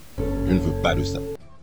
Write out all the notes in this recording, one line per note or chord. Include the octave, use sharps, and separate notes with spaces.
F#1 C#4 A4